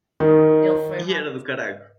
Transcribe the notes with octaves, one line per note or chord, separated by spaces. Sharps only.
D#3